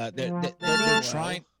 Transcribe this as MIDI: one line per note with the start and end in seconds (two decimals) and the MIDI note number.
0.16 0.46 53
0.62 0.98 57
0.62 0.98 81
0.62 0.98 89
0.62 0.98 93